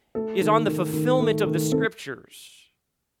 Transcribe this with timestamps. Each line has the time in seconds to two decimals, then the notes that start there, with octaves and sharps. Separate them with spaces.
0.15 A3 A4
0.41 D#3
0.67 D#3
0.93 D#3
1.20 A3
1.46 D#3
1.72 C4 A4